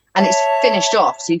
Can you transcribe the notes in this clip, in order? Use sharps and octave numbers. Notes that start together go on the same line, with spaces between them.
C#5 E5 A5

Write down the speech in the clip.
And it's finished off, so you